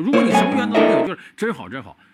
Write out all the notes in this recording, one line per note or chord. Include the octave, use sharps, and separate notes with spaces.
A#3 C5 C#5
F#2 A3 B3 G#5
G#2
D4 E4 A4 A#4 D#5 E5